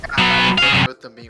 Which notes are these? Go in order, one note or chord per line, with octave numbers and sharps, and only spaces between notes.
F#3 B3
G#4 F5
F#2 C3